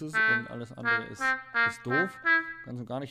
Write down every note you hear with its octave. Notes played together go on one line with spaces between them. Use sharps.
A3
A#3
C4
A#3
C4
E4